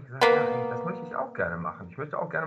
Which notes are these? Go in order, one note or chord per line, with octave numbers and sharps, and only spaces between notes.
A#3 B3